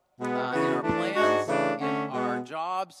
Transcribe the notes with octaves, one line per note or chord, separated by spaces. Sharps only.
B2 G#3 B3
C#3 E3 B3 F#4
E3 A3 D4
G#2 G#3 D4 F#4
C#3 E3 A3 D4
D3 A3 C#4
B2 G#3 B3